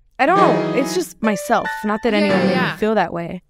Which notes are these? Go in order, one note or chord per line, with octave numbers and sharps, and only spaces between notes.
E3 F#3 D#4 E4 G#4 D#5
D5
A5 F#6 A6 A#6
B1 A#2 D#3 G3 A6